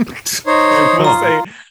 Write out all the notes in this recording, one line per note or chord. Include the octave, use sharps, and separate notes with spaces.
D#4 C5 C#5
F4 A#5